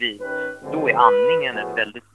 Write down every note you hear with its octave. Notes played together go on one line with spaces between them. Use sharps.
D#3 C#4 G4 B4
B2 D3 F3 G#3 C4
B4
A2 F3 B3 F#4 G#4